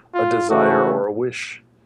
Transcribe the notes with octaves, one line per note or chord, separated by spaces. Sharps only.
F4
C#3 E3 A3 F#4